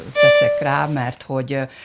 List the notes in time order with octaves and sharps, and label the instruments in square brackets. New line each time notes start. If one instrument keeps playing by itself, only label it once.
[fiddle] D5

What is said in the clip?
teszek rá, mert hogy,